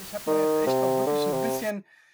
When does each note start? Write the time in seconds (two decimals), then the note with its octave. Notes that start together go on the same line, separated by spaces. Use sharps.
0.27 D#3
0.67 C3
1.06 D3
1.33 C3